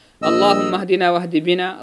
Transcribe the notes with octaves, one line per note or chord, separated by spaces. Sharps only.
A#1 D#5 E6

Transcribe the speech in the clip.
اللهم اهدنا واهد بنا.